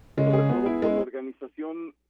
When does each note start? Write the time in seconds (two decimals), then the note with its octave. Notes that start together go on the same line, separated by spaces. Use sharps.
0.18 C#3 G#3
0.33 G#4
0.49 B3
0.66 E4
0.82 G#3